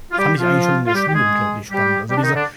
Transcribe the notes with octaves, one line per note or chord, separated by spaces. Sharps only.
F4
G3 G4
F3 F4
F4
G3 G4
G4
G#3 G#4
G3 G4
G3 G4
D4
D#3 D#4
D3 D4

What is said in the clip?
Fand ich eigentlich schon in der Schule unglaublich spannend. Also diese,